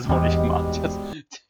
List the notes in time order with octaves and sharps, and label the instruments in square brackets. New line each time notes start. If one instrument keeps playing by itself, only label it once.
[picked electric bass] E2 [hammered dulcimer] G#2 B2 G3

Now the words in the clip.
so nicht machen.